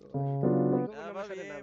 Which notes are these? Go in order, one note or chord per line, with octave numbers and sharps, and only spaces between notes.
C#3
F#3 B3 D4 F4
B3